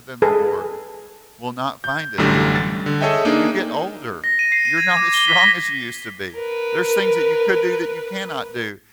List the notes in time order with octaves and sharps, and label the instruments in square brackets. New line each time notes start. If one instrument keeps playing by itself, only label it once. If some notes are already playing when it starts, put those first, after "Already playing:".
[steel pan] G#4 A4 B4
[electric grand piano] G6
A1 F#2 A2 D3 G3
A6
D3
G#4 A4 C#5 D#5 E5 G5
A#3 D4 D#4 G#4
[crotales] A#6
D#7
C7
D#7
G#6
D6
G7
B6
A#6
[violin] A#4 B4